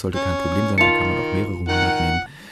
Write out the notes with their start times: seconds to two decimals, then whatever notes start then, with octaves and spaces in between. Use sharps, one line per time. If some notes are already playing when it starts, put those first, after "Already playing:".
0.15 C#4
0.78 D#3 F4 A5 C#7 F7
1.68 D#3 F#5